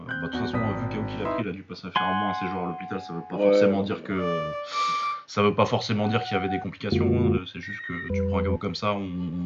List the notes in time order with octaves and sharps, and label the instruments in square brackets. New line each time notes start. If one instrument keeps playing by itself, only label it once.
[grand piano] C4 F#6 G6
E2 F#4 F#6
G#1 D5 D#6 B6
D#4 E4 B4 E5 C6 D#6
[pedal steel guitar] F#5 G#5 C6
[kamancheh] D5
D6
[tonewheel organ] F#5
F#2 D3 G#3 A#3 F4 F#4
A#6
F2 G3 B4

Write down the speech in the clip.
euh, Bah, de toute façon, vu KO qu'il a pris, il a dû passer à faire au moins un séjour à l'hôpital, ça veut pas Ouais, forcément dire que. Ça veut pas forcément dire qu'il y avait des complications, hein, euh, c'est juste que tu prends un KO comme ça, on,